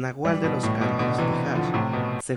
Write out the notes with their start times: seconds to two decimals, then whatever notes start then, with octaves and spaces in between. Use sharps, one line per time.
0.25 E3 G3
0.44 B2
0.63 A2
0.81 B2
0.99 B2 D3
1.18 C3 E3
1.55 D3 F3
1.74 A2 C3
1.93 B2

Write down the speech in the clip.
nahual de los cambios, Tijash, se